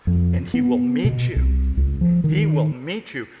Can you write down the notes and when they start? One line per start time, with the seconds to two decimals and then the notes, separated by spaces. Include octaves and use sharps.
0.07 F2
0.54 B3
1.05 B2
1.36 C2
1.77 C#2
2.01 F3
2.24 D#3